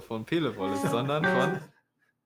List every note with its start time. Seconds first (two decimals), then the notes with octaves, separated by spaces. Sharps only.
0.58 C#4
1.24 F#3 F#4 G4